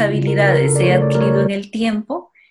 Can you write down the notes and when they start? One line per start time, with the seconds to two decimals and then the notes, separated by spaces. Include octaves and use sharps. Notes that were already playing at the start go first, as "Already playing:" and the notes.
Already playing: C#3 E4
0.10 F4
0.15 C#3
0.27 A#4
0.40 C#3
0.47 A#4
0.65 C#3 A4
0.76 D5
0.83 C#5
0.90 A3
1.02 D5
1.14 A3 A#4
1.21 C#5